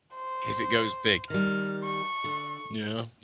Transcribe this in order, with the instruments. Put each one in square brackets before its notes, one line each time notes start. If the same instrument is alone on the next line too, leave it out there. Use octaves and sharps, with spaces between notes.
[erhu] C5
[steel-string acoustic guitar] D#3 G3 [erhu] F6
[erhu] C#6
[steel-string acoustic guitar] D3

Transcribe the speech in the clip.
if it goes big. yeah,